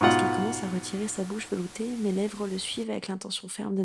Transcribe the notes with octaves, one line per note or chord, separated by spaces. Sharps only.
G#2 B2 F4 F#5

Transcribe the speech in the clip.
Lorsqu'il commence à retirer sa bouche veloutée, mes lèvres le suivent avec l'intention ferme de